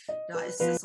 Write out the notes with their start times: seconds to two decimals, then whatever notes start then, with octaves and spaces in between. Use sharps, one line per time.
0.09 D#5
0.34 B4
0.60 F3 B3 F4 B4